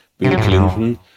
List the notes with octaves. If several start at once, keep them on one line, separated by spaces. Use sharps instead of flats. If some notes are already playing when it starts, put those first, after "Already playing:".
C3
F#3
A2
G#2
F#2